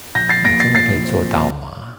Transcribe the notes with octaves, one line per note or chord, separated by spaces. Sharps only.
A#1 G6 A#6
A6 C7
A#2 A#6 D7
A6 C7
A#1 A6 C7
C4
A#2